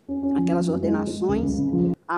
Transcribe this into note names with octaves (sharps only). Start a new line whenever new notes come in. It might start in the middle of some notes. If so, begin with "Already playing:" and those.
C#4
C#4
F3
F3
F#2
G#3
G#3
G#3
C#2
C#2
C#3
F3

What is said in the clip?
aquelas ordenações, há